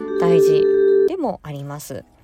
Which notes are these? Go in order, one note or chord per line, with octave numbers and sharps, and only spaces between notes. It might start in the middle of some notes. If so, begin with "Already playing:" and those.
Already playing: A3 D4 F#4 A4
G4
A4
G4
A4
G4
A4
G4
A4
G4
A4